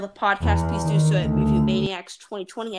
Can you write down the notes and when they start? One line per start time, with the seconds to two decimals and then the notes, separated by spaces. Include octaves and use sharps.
0.42 E2
0.83 D#3
1.21 D2